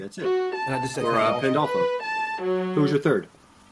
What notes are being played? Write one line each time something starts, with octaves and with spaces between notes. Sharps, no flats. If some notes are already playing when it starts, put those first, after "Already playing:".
F#4
A5
D#5
B4
A5
F#3